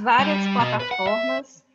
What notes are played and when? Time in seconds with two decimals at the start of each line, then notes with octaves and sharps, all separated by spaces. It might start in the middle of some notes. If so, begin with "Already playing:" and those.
0.19 G3
0.59 B2
0.80 B4
0.91 F#5
1.07 E5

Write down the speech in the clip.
várias plataformas.